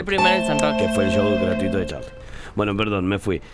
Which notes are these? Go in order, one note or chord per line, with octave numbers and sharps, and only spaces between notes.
A3 C5 A5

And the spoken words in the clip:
el primer en San Roque. que fue el show gratuito de Charlie. Bueno, perdón, me fui.